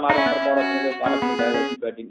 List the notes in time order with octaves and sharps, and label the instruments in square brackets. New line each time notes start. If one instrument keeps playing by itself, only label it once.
[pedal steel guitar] D#4 [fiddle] E4
[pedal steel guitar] C#4
B3
C#4
[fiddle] F#4
[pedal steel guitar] C#4 [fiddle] G#4
[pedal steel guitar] B3
B3
C#4